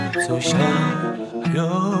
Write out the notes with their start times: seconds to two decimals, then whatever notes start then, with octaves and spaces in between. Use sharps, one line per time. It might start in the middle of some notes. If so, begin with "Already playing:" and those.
0.15 F3
0.29 E3
0.44 E3
0.59 D3
1.02 A#2
1.18 A2
1.32 A#2